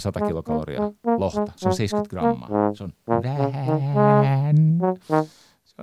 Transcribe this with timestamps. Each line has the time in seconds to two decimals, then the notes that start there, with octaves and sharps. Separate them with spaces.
0.19 G#3
0.48 A#3
0.77 G#3
1.06 A#3
1.34 G#3
1.63 F#3
1.92 G#3
2.21 A#3
2.50 G#2
3.09 A#2
3.37 C#3
3.66 D#3
3.95 G#3
4.81 F#3
5.11 D#3